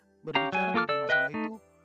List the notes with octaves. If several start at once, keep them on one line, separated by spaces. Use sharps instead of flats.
C#4 G4 F5 A#5
F#3 G#5
A#3 F4 A4 D6 F6
A4 D5 E6
B4 D#5 E5 G5 F#6
A3 D#4